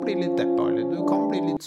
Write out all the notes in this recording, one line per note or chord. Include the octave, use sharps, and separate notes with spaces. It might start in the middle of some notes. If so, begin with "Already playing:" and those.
Already playing: F3 C#4 F4
E3 G3 D4